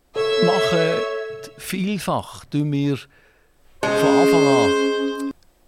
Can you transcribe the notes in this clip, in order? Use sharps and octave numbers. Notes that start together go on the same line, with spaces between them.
A4 C#5 E5 E6
G#3 C#4 C5